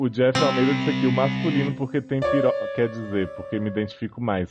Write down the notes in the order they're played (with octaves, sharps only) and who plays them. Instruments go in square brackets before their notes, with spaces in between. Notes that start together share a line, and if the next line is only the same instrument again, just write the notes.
[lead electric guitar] C3 G3 [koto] C4
[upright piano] C#5 D5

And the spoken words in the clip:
o Jeff Almeida disse aqui: o masculino porque tem piroca. Quer dizer, porque me identifico mais,